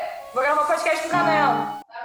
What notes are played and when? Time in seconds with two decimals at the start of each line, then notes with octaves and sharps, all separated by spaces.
0.19 C#5
0.81 F#5
1.13 D3 G#3 D#4 G#5